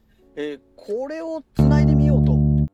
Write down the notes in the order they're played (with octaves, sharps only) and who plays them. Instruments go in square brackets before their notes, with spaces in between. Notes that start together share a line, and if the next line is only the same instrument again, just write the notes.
[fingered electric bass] D2